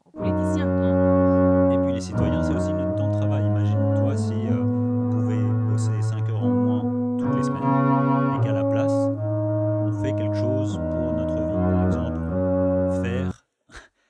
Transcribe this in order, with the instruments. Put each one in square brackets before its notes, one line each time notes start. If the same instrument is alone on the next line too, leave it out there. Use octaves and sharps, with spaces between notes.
[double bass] F#2 [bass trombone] D#4
[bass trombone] C#4
[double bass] E2 [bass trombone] D#4
[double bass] F#2 [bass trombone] D#4
[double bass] G#2
[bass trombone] C#4
A3
[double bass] A2 [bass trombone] B3
[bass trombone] B3
B3
[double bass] C#3
[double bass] C#3 [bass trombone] B3
[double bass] A2 [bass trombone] C#4
[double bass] A2 [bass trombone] D#4
[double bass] G#2 [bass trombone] D#4
[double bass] E2 [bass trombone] D#4
[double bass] F#2
E2
[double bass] F#2 [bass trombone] C#4